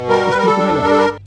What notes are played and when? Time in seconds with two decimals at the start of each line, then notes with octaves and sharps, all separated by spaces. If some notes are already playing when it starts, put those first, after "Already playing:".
Already playing: B2
0.08 G3 A#4
0.30 B4
0.33 G3 A#4
0.46 A4
0.59 D4
0.84 G3 A#4
0.91 A4
0.98 A#4